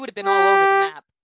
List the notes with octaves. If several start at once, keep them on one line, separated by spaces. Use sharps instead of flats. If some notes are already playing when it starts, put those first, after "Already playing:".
G4